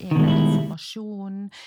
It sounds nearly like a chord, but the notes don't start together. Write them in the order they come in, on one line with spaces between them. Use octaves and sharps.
D#3 B2 G#3 G3 E4